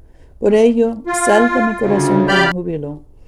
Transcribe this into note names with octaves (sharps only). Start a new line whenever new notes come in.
F4
D2 C#3
C#3 G4 D5 B5 F6 G6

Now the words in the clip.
Por ello, salta mi corazón con júbilo,